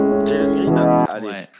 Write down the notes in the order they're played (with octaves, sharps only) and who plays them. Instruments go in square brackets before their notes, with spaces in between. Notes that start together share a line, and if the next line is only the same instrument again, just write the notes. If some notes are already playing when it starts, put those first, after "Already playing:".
Already playing: [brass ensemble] A2 [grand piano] G#3 C#4
[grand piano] C#4
C#4
[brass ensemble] B2 [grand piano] E3